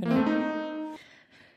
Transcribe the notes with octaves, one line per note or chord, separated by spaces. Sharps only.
A#3
C4
A3
C4
D#4